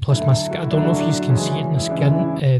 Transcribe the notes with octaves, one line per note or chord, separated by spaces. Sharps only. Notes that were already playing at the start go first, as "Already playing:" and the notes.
D3 F#3 A3 E4
F#4
E4
D3 F#3 A3 D4
F#4
D4
D4
C#3 E3 G#3 C#4
E4
C#3 E3 G#3 D4
E4
E4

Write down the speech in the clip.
plus my skin, I don't know if you can see it in the skin, uh,